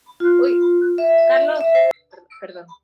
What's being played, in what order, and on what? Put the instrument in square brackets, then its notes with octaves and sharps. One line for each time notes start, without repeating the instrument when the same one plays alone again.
[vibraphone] F4
E5
E5
C5